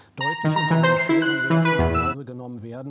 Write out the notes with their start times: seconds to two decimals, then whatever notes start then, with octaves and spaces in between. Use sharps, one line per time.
0.21 A#5
0.44 D#3
0.56 A#5
0.70 E3
0.83 C5
0.97 C7
1.09 E4
1.22 F#6
1.50 E3
1.65 B4
1.79 E2
1.94 E6